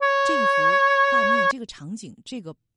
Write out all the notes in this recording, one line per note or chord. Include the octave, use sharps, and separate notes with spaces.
C#5